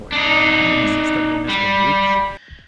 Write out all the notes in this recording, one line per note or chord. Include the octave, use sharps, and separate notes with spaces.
D4 D#4
G3